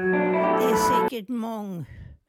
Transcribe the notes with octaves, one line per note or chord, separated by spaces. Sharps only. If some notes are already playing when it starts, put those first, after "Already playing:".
Already playing: F#3
B1 D4
E4
A2 G4
A4
B1
B4
B2 A4